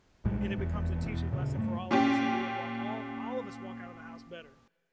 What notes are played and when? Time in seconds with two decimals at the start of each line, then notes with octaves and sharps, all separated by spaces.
0.25 B1 A2 G3 G#3
0.56 F1 E2
1.02 E1 E2
1.31 D1 A#2 C#3
1.56 G2 A3
1.91 A#2 C#4 G4